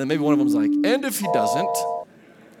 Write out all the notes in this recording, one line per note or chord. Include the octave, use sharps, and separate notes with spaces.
D4
A#4 C5 D#5 F5 A5 B5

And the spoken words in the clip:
then maybe one of them's like, and if he doesn't,